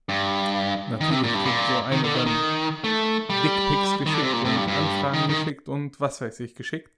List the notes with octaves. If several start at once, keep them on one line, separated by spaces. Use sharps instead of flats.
G2
D#3
C3
A#2
G2
A#2
D#3
D3
D#3
D#3
A3
G3
D#3
D3
C3
A#2
A2
G2
G2
D#3
D#3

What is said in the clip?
Natürlich kriegt so eine dann Dickpics geschickt und Anfragen geschickt und was weiß ich geschickt.